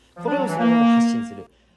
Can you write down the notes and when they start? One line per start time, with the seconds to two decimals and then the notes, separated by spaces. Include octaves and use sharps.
0.17 F3
0.27 D4
0.38 F#3
0.48 E3
0.59 A#3